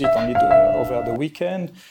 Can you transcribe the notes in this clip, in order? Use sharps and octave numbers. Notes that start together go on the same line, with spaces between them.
E5
F5
E5